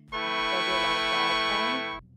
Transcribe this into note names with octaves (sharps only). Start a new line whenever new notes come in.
A3 E4 B4 G5 C#6